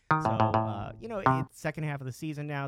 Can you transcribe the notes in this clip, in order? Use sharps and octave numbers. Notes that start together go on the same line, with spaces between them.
D#3
A2
A2
A2
C3